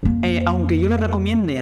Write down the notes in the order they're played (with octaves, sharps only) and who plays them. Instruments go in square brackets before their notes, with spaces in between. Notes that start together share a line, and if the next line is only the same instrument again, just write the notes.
[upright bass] F2 A#3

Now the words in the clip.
eh, aunque yo lo recomiende